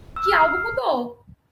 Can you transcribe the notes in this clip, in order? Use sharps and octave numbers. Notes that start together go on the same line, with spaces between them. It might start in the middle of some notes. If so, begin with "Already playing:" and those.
E6
F6
C7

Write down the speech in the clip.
que algo mudou,